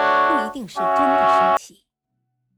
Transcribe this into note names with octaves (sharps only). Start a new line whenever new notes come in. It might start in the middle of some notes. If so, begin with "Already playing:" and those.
Already playing: A3 D4 F#4 C#5
C#4 F#4 C#5 E5